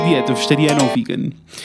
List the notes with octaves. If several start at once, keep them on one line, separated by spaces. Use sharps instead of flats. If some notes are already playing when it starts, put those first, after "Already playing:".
Already playing: G#3 A#3
A#3
G3 A3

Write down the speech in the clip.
dieta vegetariana ou vegan.